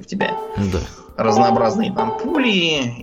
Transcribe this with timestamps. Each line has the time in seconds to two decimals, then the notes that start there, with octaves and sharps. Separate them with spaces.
0.21 A4
1.28 G#4
1.36 G4
1.46 G#4
1.98 A4
2.35 B4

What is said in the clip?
в тебя. Да. Разнообразные там пули,